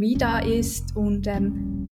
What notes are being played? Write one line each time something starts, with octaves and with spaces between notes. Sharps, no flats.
F1 C#2 F#2 C#4
F1
D1 A#1 G3 C#4